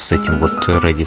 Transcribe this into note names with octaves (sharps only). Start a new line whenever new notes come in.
G#3 E6
F6
B3
E6
B3
D#6
B3 D6